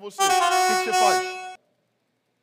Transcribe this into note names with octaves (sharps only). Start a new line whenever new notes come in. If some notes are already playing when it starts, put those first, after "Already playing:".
G4
F#4
F4
F#4
F#4